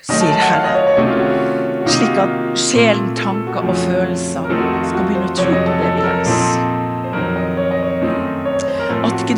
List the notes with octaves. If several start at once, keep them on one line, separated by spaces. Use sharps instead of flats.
D#3 F#3 A3 D#5
A5
A5
F#5
F5
D#5
C#5
C#5
C3 D#3 A3 C#4 F#4
F4
F#4
F#4
F#4
C3 D#3 A#3 D#4 F4
F#4
F4
F4
A#2 A3 C4
A4
A4
F#4
F2 C#3 F3 A3 C#4 F#4
A#4
F2 D#3 A3 C4 D#4 A4
F#4
F#4
F4
F#4
C5
F2 C3 F#3 C#5
D#5
A4
A4
A4
A#4
A#2 F3 C4 D#4 A4
C5
F2 D#3 F#3 A#4
D#5
C#5
D#5
C#5
F#2 D#3 A3 C4 D#4
C#5
C#5
C5
A#4
A2 F3 A3 C4 A4
F#4